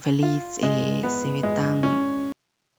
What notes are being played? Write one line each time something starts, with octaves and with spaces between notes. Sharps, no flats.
F4
G#3
B3
G#3
C#4